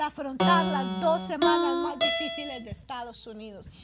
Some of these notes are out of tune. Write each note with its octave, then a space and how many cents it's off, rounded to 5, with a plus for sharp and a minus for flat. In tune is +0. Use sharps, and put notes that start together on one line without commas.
F#3 +15
F4 -30
E5 +20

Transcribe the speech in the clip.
afrontar las dos semanas más difíciles de Estados Unidos.